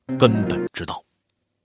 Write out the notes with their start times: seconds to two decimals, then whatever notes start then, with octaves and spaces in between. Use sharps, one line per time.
0.09 C3 C4
0.22 C4
0.25 F#3
0.35 D#4
0.43 A#3 F4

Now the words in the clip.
根本之道。